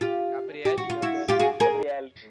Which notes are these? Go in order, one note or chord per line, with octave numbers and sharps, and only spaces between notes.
F4 G4
G4
F#4
F4
E4 F#4
F4 G4
F#4 G#4
G#4 A#4